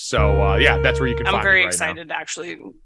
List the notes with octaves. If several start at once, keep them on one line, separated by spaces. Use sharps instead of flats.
C#2 A#4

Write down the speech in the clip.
So uh, yeah, that's where you can I'm find very me right excited to actually